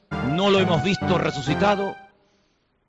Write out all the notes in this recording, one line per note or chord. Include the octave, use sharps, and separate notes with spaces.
D#2 D3 G3 F5
A2 E3 G#3 F#5
F#2 D3 G3
F2 C3 F3 G5